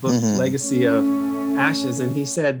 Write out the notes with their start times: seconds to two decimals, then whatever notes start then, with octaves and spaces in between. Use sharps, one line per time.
0.60 A3 C#4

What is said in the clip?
book, mm-hmm. Legacy of Ashes, and he said